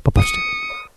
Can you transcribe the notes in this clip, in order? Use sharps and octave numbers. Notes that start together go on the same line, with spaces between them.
D#6 C#7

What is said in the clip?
Popatrzcie.